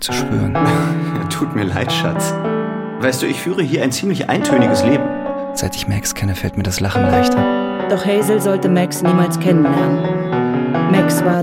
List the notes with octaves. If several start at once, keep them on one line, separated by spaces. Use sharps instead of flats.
B2
C#3
E3
D3
E3
G3
A3
D4
C#4
B3
C#4
D4
C#4
B3
C#4
B3
G3
F#3
C#3
D3
F#3
E3
D3
E3
F#3
F#3
B2
C#3
E3
D4
F#3